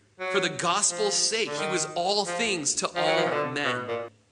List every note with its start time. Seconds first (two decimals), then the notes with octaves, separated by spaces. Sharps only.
0.19 F#3
0.89 F3
1.47 D3
1.58 D#3
2.27 F3
2.95 F3
3.06 F#3
3.16 F3
3.26 B2
3.31 D3
3.65 B2
3.88 A#2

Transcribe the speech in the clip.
For the gospel's sake, he was all things to all men.